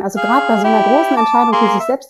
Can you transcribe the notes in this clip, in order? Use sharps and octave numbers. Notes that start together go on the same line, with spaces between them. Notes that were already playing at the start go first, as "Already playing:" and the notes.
G#4 F5
E4 G4
A5 D6
A#3 G#4 C6
E5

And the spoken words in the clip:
Also gerade bei so einer großen Entscheidung, wie sich